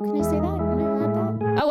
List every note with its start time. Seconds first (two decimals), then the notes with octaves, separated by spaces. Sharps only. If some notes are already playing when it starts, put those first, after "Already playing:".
Already playing: G#3
0.19 E2 E4
0.40 D#4
0.59 G#3 E4
0.80 E4
1.00 A2 E4
1.41 A2 G#4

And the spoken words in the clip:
Can I say that? Am I allowed that? Oh,